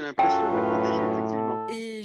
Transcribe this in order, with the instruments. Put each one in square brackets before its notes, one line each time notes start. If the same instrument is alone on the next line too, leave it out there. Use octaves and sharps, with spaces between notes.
[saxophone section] F#2 F#3 F4 [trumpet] A4 [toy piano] G5
[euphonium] A2 [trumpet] B4
[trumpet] A4